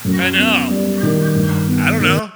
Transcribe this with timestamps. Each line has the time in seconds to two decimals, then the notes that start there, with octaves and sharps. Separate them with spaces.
0.05 F#2
0.37 B3
0.70 G3
1.03 D#3
1.35 G2
1.68 B3
2.01 D#3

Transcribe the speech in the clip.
I know. I don't know.